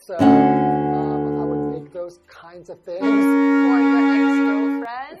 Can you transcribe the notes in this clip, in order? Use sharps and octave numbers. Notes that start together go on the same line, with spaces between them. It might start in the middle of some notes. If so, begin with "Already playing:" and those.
D2 D3 C#4 F#5
C#4 A#4